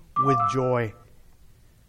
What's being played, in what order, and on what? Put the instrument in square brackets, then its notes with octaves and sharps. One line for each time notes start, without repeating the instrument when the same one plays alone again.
[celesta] D6
F5
E6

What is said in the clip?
with joy.